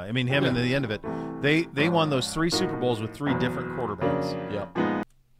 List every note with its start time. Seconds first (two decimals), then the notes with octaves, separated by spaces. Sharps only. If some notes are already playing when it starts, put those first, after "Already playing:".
0.30 G#1 G2 E3 G3 C4
1.04 C2 C3 E3 A3
1.78 A#1 G#2 F3 G#3 C#4
2.52 A2 F3 A#3 D#4 F#4
3.27 F#1 E2 B2
4.01 F2 C#3 F#3 A#3 D4
4.75 A#2 F3 G#3 B3 D#4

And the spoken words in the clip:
I mean him and the end of it. They they won those three Super Bowls with three different quarterbacks. Yep.